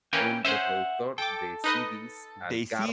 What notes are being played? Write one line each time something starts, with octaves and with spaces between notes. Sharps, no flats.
E3 A#3 C#4 G5
C#4 C5 E5 F#5
A4 G5 D6
D#4 B4 D#5